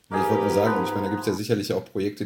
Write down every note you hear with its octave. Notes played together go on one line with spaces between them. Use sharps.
G#2 A#3 D#4 G4 G#4 A#4 B4 A#5
F3 B3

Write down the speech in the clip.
Nee, ich wollte nur sagen, und ich meine, da gibt es ja sicherlich auch Projekte,